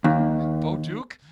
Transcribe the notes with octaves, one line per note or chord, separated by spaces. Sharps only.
D#2